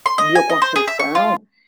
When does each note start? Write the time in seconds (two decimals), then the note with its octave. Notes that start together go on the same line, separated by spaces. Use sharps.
0.06 C6
0.18 D#5
0.35 G#5
0.50 D#5
0.62 C5
0.76 G#4
0.88 E5
1.00 C#6
1.15 F4